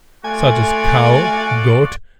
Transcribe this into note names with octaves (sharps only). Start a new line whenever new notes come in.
A3 F4 F#4 D5 G#5